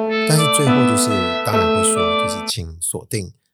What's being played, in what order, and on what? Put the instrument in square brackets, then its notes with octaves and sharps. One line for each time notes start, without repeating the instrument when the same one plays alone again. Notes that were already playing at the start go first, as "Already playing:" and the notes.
Already playing: [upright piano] A3
[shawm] A4
D5
[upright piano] B3 [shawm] E5
[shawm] E5
[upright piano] A3 [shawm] E5
[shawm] D5